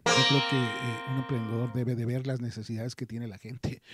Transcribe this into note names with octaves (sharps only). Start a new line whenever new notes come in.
A#3 C4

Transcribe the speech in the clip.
Yo creo que eh, un emprendedor debe de ver las necesidades que tiene la gente,